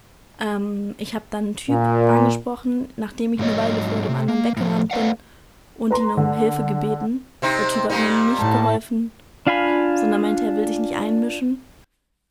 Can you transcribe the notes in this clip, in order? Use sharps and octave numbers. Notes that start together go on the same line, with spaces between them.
A#2
G#2 F#3 D4 C#5 D#5
C3
A#3
A2 F3
A3 B4 D5 F5 F#5
B4 A#5 C6
D3
C3 C4 D#4
A#2 G3 D#4
A2 A5
D4 F4 F5 G#5 B5